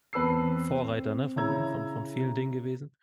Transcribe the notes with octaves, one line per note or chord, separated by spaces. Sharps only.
E2 C4 B4 A5 E6 C7
C4
C#3 E4 C#5 A#5 E6 G#6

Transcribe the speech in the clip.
Vorreiter, ne, von, von, von vielen Dingen gewesen.